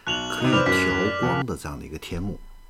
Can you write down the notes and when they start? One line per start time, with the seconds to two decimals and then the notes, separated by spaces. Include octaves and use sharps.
0.07 B1 F#6 F7 F#7
0.40 C3 D#4
0.53 C4 B4 D5 D6 F6 F7
0.66 F#2 B6
1.04 D5
1.23 F2 A#2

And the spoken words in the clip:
可以调光的这样的一个天幕。